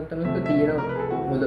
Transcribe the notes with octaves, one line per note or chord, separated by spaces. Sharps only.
C3 F3 A3 C4 E5
E5
A#4
A#4
B4
G#4
A4
E3 A3 C4 F#4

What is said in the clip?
ධනුෂ්ක තියෙන හොඳ